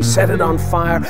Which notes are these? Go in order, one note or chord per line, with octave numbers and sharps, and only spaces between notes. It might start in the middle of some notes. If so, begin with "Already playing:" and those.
A#2
A1
F#3
F#1
D2